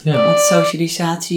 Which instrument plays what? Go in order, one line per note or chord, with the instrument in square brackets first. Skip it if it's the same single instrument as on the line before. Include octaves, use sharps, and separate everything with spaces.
[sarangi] D5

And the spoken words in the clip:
Ja. Want socialisatie,